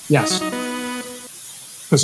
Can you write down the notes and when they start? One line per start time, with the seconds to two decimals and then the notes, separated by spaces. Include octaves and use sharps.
0.19 D#4
0.30 F#3
0.41 D#4
0.52 B3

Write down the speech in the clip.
yes. Because